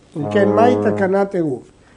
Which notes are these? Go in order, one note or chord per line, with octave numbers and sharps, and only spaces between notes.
G#2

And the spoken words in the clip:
אם כן, מהי תקנת עירוב?